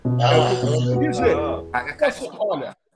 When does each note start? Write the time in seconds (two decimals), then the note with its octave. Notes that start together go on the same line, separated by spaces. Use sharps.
0.05 B2
0.33 B3 F#4
0.62 B2
0.91 B3 F#4
1.20 E2